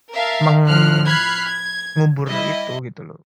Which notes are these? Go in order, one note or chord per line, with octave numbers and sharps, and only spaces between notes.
A#4 E5 F5 A5
A2 F3 F6 F#6
B5 F6 F#6 G#6 C7
G#6
G3 E4 D#5